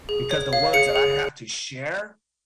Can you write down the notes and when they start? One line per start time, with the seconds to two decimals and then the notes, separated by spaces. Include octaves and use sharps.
0.09 G#4
0.31 C#5
0.53 F5
0.73 G#4 C#7
0.96 G#4